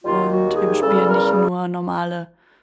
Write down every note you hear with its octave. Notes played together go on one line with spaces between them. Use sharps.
D#2 D#3 G3 F4
F#4
G#4
E2 C#3 E3 G3 A4
A#4
G#4